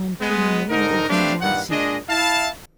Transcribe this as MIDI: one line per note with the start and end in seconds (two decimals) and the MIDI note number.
0.20 0.63 56
0.20 0.63 59
0.69 1.05 44
0.69 1.05 50
0.69 1.05 63
0.69 1.05 70
1.09 1.33 57
1.09 1.33 60
1.09 1.33 62
1.09 1.33 67
1.09 1.33 71
1.09 1.33 77
1.41 1.60 43
1.41 1.60 46
1.41 1.60 51
1.41 1.60 78
1.70 1.97 46
1.70 1.97 56
1.70 1.97 62
1.70 1.97 68
1.70 1.97 75
2.08 2.49 64
2.08 2.49 77
2.08 2.49 81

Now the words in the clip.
een criminele organisatie.